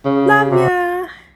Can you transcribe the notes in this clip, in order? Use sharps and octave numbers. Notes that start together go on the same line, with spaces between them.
C#3
C3